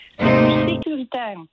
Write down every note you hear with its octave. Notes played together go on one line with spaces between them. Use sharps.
D#2 G#2 C3 A3 D#4 C5